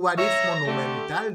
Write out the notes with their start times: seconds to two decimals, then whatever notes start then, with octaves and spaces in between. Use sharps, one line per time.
0.18 C#5 E5 A#5 A#6
0.67 D3 A3 G4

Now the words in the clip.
what monumental.